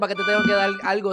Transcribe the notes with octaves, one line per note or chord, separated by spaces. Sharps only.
D6 F#6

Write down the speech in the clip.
¿Para qué te tengo que dar algo?